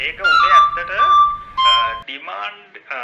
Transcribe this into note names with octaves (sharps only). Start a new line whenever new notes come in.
F6
E6
D6
D6
C6